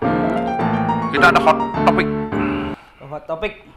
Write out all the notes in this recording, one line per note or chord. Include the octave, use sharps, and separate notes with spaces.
C#2 C#3 F3 A#3 D6
E5
F5
G5
A#1 A2 E3 A#3 A5
G5
A#5
C#6
C#2 C#3 G3 A#3 E6
C#6
D6
A#5
D2 D3 A3 A5
E1 D2 D3 G3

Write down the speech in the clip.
Hmm. Kita ada hot topic. Hot topik.